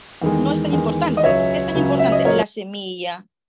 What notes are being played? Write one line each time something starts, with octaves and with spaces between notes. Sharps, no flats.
E2 D#3 G#3
E2 D#3 G#3
D#5
C#2 C#3 F#3 C#5 E5
C#2 C#3 F#3
E5
D#5
A#2 F#3 A#4 C#5